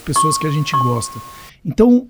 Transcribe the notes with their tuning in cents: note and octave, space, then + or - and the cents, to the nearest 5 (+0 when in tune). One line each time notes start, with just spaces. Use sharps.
C#6 -20
C#6 -35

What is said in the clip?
pessoas que a gente gosta. Então,